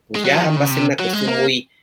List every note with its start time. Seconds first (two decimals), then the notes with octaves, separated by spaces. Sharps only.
0.16 G#3
0.25 F#3
0.36 F3
0.47 D#3
0.57 C#3
0.71 C3
1.00 F#3
1.13 G#3
1.28 A#3